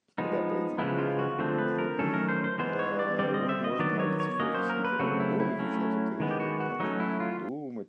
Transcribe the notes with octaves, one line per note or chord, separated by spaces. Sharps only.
F3 G#3 B3 D#4
C#3 F3 G#3 B3 E4
F4
F#4
D3 F3 A3 C4
B4
A#4
D#3 F#3 A3 C#4 A4
A#4
C5
C5
E3 G#3 B3 C5
C#5
D5
D3 G3 C4 D5
D#5
E5
D#5
D#3 F#3 B3 D5
C#5
C#5
F#3 A#3 C#4 D#5
C5
A#4
B4
C#3 F#3 A3 C4 F#4
E4
E4
F#3 A3 C#4
D#3 G#3 B3
G4
F#4
F#4
F#3 A3 C#4 D#4
E4
F4